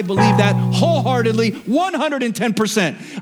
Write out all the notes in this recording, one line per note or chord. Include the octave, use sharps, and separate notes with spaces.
B2 F#3 B4 G5 G#5 A#5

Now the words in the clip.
believe that wholeheartedly, 110%.